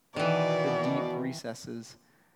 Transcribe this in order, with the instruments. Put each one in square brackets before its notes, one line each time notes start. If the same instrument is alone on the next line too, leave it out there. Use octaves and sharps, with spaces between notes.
[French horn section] B2 [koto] D#3 E3 [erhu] D5